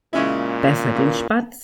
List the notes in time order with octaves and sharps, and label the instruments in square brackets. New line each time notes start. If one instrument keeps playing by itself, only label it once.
[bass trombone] A#2 [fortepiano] C#3 G#3 C#4 E4
[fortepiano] C#3 E3 A#3